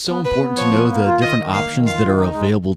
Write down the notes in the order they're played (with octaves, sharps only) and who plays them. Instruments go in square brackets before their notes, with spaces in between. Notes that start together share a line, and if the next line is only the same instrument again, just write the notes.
[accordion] B3
[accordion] B3 [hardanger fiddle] B4
[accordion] B3
[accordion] F3 [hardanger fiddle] C#5
[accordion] B3
A#3
F4
[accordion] D#3 [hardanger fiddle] D#5
[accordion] D#3
[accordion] A#3 [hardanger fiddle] F5
[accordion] D#3
[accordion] F4 [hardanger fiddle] F5
[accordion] D#3
D#4
G#3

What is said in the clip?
so important to know the different options that are available